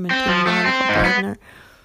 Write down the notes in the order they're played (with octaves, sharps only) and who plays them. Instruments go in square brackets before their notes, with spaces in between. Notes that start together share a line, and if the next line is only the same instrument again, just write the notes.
[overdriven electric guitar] C4
F3
A3
C4
G#2
B3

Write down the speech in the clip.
mijn toenmalige partner.